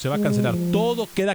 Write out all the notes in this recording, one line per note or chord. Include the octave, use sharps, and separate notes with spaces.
G#3
F3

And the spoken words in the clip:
se va a cancelar. Todo queda